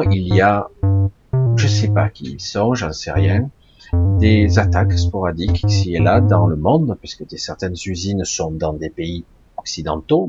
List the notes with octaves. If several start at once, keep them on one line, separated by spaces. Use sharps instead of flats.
G2
G#2
G2
C3
A#2
G#2
G2
F2
G2
F2
G2
F2
G2
F2
G2
F2
F2
G#2
G2
G#2
G2
G#2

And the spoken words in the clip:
il y a, je sais pas qui ils sont, j'en sais rien, des attaques sporadiques ici et là dans le monde, puisque certaines usines sont dans des pays occidentaux,